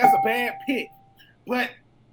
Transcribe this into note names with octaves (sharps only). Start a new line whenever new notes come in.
G5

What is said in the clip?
That's a bad pick. But